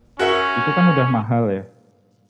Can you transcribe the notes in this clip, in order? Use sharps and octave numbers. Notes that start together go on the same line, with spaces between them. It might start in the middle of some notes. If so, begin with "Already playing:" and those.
C#4 F#4 A#4 E5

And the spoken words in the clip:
itu kan udah mahal ya.